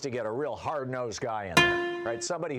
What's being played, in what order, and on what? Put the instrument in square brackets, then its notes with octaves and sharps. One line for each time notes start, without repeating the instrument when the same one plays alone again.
[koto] F4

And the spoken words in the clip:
to get a real hard nosed guy in there, right? Somebody